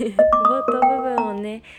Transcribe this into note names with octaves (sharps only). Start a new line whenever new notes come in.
D#5
D6
D#6
A#4
G5
A#4
A#5